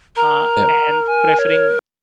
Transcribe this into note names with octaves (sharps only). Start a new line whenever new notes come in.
A#4 A#5
G#5
C#5